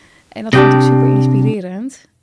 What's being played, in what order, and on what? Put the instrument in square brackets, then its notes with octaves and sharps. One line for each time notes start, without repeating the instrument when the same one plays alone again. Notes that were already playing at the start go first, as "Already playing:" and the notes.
[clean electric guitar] C3 [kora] D4 G4 D#5